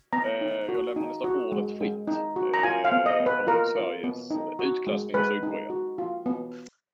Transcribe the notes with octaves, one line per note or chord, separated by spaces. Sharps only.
B3 A#5
D#4
F#4
D#4
F#4
G#3
G#3
D#4
F#4
A#5
F4 G#5
F5
B3
D#5
B3
B4
F4 A#4
F4
B3
D#4
F#4
G#3
G#3 B4
D#4
F#4
F4
B3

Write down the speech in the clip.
eh, jag lämnar nästan ordet fritt eh, om Sveriges eh, utklassning av Sydkorea.